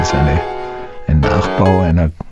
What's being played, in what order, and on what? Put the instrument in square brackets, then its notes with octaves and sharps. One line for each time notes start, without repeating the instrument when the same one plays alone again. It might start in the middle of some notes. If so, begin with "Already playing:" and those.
Already playing: [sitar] B2 [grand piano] G#4
[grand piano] F4
F#4
G#4
[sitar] G#2 [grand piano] A4
[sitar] F#2
[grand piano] G#4